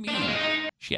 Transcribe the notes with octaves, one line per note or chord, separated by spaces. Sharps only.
D4
C4
F4
G#3
D#4